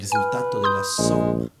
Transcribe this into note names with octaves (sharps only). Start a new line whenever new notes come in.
B4 G#5 F6
C6 D#6 G6
A#1 G#3